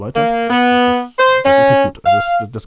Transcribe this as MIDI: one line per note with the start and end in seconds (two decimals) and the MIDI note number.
0.15 0.46 58
0.50 1.03 59
1.18 1.38 72
1.44 1.82 61
2.06 2.37 77